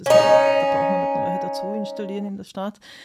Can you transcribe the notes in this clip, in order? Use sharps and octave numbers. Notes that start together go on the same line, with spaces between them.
C#4 D#4